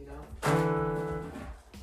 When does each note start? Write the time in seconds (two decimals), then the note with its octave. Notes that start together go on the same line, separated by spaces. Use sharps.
0.46 D3 E3